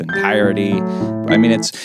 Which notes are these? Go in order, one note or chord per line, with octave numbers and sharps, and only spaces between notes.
G6
G3 A6
A2
F#3 A3
A2
E3 A3 B6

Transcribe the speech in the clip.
entirety. I mean, it's